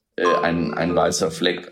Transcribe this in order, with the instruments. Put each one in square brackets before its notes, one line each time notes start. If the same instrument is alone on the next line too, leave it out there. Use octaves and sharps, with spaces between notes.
[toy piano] A4 C6 D6
F#4
F#4
A4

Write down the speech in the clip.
ein, ein weißer Fleck.